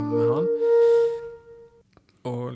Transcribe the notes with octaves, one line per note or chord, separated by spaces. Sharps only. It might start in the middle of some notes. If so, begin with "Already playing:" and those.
Already playing: D4
A#4
A#4
A#4